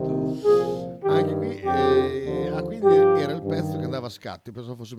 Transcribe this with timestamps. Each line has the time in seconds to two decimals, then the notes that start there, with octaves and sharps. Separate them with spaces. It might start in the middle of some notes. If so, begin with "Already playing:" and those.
Already playing: C2 C3 D#3
0.43 C2 A#2 F3 G#4
1.02 G2 D#3 G4
1.62 F2 D3 F3 G4
2.22 D#2 D3 F3
2.82 G2 F3 G4
3.41 G2 D#3